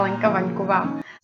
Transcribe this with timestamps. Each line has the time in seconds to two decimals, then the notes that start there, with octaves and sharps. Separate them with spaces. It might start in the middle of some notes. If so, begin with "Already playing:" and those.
Already playing: A#2 A#3
0.08 A#5
0.24 C#3 F3 A#3 C#4 F5
0.84 D#3 C#4